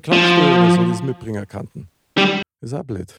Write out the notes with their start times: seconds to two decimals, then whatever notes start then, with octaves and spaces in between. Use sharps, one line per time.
0.13 F3
2.18 G3